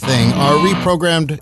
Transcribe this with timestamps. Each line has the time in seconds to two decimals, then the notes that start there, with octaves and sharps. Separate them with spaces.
0.03 C2 G2
0.18 F1 F#3
0.36 A#2 D3
0.48 G3 C6
0.69 F2 B2